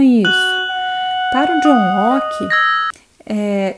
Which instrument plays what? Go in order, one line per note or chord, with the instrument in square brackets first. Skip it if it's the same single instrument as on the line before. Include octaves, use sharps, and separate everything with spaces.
[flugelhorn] F#4 [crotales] F#6 F#7
[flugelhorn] F#5
[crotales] D#6
[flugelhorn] D#5
[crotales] E6 G#6 A#6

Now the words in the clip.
isso? Para o John Locke, é